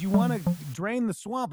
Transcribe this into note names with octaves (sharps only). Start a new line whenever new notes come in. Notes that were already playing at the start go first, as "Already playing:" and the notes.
G3
F3
D#3
F3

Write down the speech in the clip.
You want to drain the swamp?